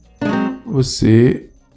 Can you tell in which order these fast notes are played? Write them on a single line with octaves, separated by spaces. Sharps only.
D4 G#3 F#3 C4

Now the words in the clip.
você